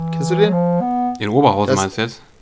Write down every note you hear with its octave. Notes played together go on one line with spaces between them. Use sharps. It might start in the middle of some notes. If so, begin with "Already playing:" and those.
Already playing: E3
F#3
F3
B3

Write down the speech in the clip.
Kennst du den? In Oberhausen das- meinst du jetzt?